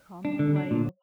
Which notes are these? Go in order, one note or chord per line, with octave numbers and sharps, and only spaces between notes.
D4
D3
D4
A#2